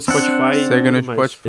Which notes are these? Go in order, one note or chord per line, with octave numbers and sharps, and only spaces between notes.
C4 D4 F#5